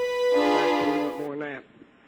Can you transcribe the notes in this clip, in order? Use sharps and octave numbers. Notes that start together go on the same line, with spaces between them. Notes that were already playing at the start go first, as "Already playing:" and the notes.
Already playing: B4 B5
D4 F4 G#4